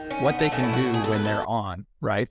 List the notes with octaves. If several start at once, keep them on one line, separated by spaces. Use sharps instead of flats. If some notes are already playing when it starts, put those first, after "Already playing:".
Already playing: D#3
C#4
B3
A3
B2 A3 C#4
E4
F#4
G#4
A4
B4
A4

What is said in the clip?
what they can do when they're on, right?